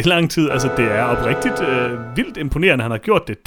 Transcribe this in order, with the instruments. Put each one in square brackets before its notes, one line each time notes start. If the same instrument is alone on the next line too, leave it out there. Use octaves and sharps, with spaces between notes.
[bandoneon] F2 C#3 B3 A4 E5 F#5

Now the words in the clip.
i lang tid. Altså, det er oprigtigt øh, vildt imponerende, han har gjort det.